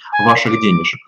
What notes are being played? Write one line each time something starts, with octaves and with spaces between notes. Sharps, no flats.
G#5
D6